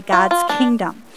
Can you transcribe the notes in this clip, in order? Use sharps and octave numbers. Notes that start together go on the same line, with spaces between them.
F4
F4
D4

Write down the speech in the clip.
God's kingdom.